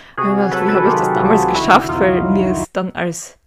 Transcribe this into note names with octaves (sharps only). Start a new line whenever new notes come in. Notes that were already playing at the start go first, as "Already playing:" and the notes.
C3 F#4 G#4
F#3 A4 B4
A4 B4
D#3 F4 G4
C2
D3 E4 F#4
F2 D#4 F4
F#3